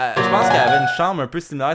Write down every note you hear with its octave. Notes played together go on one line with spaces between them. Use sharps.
A#2 F#3
F#5
G#5
F#5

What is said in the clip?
je pense qu'elle avait une chambre un peu similaire.